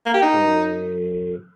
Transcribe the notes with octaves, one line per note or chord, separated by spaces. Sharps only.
A#3
G4
D#4